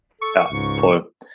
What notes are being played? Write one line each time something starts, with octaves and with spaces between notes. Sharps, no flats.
A4 C#6
C#2 G#2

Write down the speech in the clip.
Ja, voll.